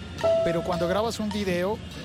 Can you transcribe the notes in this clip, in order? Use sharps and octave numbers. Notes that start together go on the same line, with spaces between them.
E5